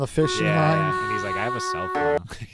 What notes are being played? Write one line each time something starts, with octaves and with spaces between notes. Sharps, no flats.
F#4
D3